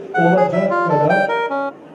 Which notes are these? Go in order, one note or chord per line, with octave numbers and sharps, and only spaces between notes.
F#5
G#4
E5
F4
A4
G5
A#4
C#4